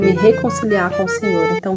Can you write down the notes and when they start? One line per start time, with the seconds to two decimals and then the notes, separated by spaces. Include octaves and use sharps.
0.01 F#2 D3 F3 A4
0.16 B4
0.31 C5
0.46 C#5
0.69 D#5
0.92 D5
1.06 A#4
1.22 A4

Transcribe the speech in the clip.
me reconciliar com o Senhor. Então